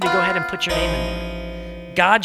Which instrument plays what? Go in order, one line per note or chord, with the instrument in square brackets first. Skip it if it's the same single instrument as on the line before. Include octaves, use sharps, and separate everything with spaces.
[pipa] B3 F4
[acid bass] A1 [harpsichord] F3 D#4 E4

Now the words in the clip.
to go ahead and put your name in there. God